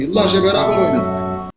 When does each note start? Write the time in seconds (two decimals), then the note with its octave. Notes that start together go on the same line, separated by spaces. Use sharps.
0.15 F#2 A2 F#4
0.55 C#3 A4 E5
0.65 B2
0.76 A2
0.85 G#2 B2
0.96 F#2 F#4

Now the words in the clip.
Yıllarca beraber oynadık